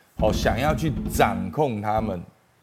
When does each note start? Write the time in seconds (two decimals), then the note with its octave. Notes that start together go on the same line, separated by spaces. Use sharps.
0.19 F#3
0.27 G3
0.34 G#3
0.42 A3
0.50 A#3
0.68 A3
0.87 G#3
0.96 A3
1.05 G#3
1.14 A#3
1.97 A#3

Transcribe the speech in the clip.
好想要去掌控他们。